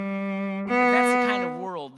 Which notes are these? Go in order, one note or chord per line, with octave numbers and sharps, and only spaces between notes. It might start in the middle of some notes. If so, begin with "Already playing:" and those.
Already playing: G3
B3